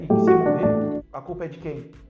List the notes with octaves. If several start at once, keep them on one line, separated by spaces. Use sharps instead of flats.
A2 F#3 A3 G4
F#4
D4
A2 E3 A3 D4